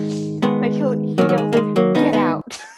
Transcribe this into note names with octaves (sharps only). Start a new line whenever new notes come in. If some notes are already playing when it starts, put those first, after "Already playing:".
Already playing: G#2 D#3 G#3
G#2 D#3 G#3 B3
G#2 D#3 F#3 A#3
F#3
G#3
A#3
G#3
F#3 A#3
G#2 D#3 B3 D#4
B3 D#4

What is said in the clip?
like he will he yells like get out.